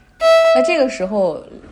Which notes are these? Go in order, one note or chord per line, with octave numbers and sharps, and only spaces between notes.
E5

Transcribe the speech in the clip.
那这个时候。